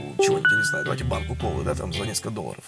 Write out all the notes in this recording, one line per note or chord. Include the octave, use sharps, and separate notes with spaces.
G4
F#6
D#2